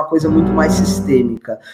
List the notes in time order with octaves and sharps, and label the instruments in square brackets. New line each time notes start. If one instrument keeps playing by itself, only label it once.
[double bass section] B1 G2 F#3 G3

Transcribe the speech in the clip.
uma coisa muito mais sistêmica,